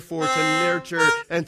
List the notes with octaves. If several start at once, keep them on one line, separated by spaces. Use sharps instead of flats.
C4
A#4